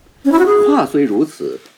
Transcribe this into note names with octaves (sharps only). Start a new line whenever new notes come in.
C#4
E4
F#4
G#4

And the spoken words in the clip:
话虽如此，